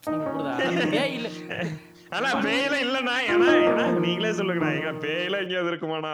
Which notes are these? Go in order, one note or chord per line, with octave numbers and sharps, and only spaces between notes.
D#4
C#4
F3
D#3
C#4
F4
D#4
A#3
F3
D#3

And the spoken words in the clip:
உங்களுக்கு புரியுதா? பேய் இல்ல. ஆனா பேயில இல்லண்ணா. ஏன்னா ஏன்னா நீங்களே சொல்லுங்கண்ணா. எங்க பேயில எங்கேயாவது இருக்குமாண்ணா?